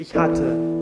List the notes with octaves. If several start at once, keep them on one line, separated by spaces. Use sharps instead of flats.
E3 B3 E4 A4 D5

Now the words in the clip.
Ich hatte